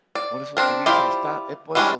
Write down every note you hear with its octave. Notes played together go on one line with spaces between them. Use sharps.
D5
C4 D4 A#4
E4 F4 G4 C5 D5
E3 G3 G#3 C#4 D4